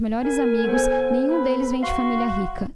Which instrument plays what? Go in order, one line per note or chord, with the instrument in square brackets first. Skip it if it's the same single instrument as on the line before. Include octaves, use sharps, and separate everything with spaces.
[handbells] A#4 [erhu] G#5
[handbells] B3 A4 C5
[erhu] B4
[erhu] F#4 [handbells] F5 C6 C#6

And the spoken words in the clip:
melhores amigos. Nenhum deles vem de família rica.